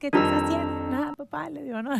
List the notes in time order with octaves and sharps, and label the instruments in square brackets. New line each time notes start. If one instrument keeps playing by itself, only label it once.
[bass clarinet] F2 [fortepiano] D#3 F3 G3 [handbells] D4 A#5 E6